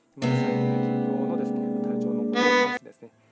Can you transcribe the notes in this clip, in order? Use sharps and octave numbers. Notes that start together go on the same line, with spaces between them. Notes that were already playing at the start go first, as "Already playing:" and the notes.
C3 G#3 A#3 B3 D4
B3